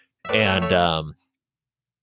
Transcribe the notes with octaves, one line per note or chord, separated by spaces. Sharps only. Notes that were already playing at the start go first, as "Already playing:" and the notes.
E5
A2 B4 D5
A3
A3 C#5 E5